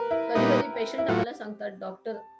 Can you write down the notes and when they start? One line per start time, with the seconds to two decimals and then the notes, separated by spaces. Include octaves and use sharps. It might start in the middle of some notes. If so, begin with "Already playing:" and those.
Already playing: A#4 B4
0.11 E4
0.34 A#2 G3 B3 D#4 E4
0.98 E4
1.08 A2 F#3 F4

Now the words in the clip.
कधी कधी पेशंट आम्हाला सांगतात डॉक्टर